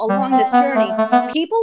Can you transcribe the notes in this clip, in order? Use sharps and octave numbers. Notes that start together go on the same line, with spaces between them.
G3
C4
B3
A3
A3
B3